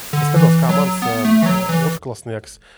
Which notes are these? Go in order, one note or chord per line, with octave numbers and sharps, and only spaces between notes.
D3
E3
F#3
B3
A3
E3
F#3
E3